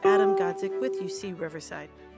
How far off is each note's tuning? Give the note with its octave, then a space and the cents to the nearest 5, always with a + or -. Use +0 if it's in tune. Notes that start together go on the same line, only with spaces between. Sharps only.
G4 -15
G4 -25